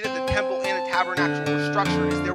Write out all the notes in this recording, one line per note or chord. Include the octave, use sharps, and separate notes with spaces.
C4
G#5
A5
F#5
D3
D3
F2
F5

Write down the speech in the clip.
that the temple and the tabernacle were structured is there